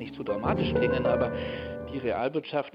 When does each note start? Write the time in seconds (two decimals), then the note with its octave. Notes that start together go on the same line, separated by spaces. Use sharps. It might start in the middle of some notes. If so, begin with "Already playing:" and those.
Already playing: D2 C#3
0.29 C5
0.44 E1 D#2 D3 F#3 A#3
0.75 B4
0.91 C5
1.05 C5 D5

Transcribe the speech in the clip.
nicht zu dramatisch klingen, aber die Realwirtschaft